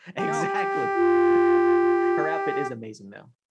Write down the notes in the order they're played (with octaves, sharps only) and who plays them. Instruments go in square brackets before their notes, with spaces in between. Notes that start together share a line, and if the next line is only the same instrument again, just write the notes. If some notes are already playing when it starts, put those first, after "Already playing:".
[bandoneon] G4
[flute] F4